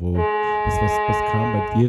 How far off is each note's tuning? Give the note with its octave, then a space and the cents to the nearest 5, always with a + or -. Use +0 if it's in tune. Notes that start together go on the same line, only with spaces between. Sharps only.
G#3 +25